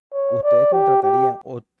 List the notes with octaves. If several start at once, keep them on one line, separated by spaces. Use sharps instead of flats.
C#5
D5
G4
G4